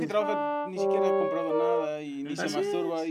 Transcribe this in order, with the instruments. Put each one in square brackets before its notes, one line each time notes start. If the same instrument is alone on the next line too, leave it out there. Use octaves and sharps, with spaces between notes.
[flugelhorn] D4
[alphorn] G3 [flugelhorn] C#5
[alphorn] A#4 [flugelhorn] D5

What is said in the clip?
que trabaja ni siquiera ha comprado nada y ni se Así masturba es.